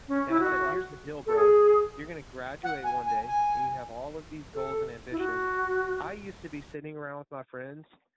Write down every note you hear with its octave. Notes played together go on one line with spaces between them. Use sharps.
C#4
E4
F#4
A4
G#4
F#5
G#5
G#5
G#5
A4
E4
F#4